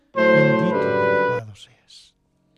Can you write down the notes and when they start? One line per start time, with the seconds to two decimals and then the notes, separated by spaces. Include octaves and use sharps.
0.16 A2 F#3 A3 C5
0.70 F#2 D3 G3 B4